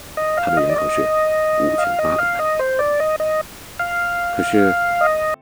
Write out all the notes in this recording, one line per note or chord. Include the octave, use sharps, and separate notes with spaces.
D#5
F5
D#5
D5
D#5
F5
D#5
F5
D#5
C5
D5
D#5
D#5
F5
D#5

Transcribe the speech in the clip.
它的人口是五千八百万。可是，